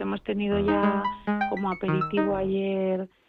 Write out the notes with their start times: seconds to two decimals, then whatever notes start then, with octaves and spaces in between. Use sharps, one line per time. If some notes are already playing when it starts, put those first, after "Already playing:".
0.52 E2
0.68 D#4
0.83 G#3
1.04 B5
1.27 G#3
1.41 G5
1.57 B6
1.72 C#7
1.88 D#3
2.01 E6
2.17 D#4
2.30 G1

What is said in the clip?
Hemos tenido ya como aperitivo ayer